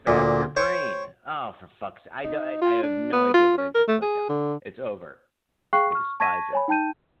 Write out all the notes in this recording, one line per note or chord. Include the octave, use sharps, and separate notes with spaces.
D2 A#2
C5 C#5 G5 C#6
D#4
F4
D4
B3
F4
C#4
A#4
A3
G#4
D3
G#4 F5 G5 C#6 F#6 C7
C#6 F6
A5 C#6 G#6 A#6 B6 D#7
C#5 G#5 B5
D#4 G5 A5 G6 D#7